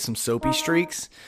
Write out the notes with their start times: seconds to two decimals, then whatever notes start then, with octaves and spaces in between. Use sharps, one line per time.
0.42 D#4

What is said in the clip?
some soapy streaks.